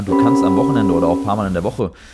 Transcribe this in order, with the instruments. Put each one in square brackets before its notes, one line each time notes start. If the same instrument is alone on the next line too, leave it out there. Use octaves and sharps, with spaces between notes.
[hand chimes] C4 C#4 G4 A#4 B5